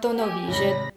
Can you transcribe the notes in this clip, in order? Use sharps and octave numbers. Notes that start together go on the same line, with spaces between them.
G4 F#5 G#5
G#1 C3 G#3 C#5 B5 A#6